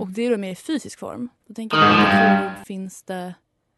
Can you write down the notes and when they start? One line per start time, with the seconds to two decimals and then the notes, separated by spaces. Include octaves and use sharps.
1.73 D#3
1.81 G#2
1.89 F3
1.98 G#2
2.06 G2